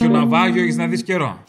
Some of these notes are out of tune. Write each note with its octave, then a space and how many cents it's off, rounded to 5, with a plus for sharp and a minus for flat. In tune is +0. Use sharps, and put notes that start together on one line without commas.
A#3 -5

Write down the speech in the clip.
Τέτοιο ναυάγιο έχεις να δεις καιρό.